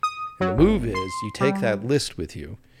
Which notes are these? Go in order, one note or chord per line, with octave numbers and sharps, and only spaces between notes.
D#6
F#3
G1
C6
G3